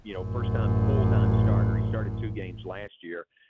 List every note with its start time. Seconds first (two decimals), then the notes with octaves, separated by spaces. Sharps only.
0.13 A1 F#2